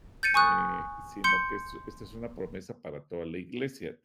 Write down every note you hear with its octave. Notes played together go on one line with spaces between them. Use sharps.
G6 A6 C#7 D#7
G#5 C#6 D#6 F#6
C6 G6 C#7